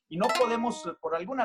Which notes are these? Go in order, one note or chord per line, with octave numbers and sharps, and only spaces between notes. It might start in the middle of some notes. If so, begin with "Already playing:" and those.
A5
E5
F4
D#4